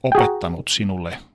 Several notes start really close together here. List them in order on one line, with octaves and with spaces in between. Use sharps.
G5 G#4 F#4 A#5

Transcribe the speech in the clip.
opettanut sinulle